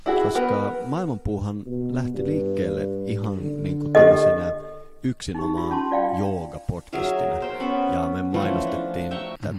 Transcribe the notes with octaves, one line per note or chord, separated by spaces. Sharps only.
E4 F#4 G#4
B3 A#4 B4
B2
G2
D3
G4 A4 D#5
D#4 G4
F4
C#4 A5 C6
F4 D5 F5 G5
F#3 G#4 A#4 E5
A#4 C5 G5
B3 C#4 A4 B5
E3 F3 A3 C#4
D4
E5 G5 A#5 C#6